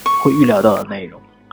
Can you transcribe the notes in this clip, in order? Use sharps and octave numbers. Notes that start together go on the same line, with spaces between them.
C#6